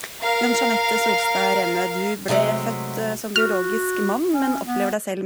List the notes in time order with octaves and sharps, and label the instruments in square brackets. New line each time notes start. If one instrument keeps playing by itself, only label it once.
[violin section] A#4 F5
[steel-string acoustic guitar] C3 F#3 G#3 A3
[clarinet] F#4 [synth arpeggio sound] F6
[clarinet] C#4
B3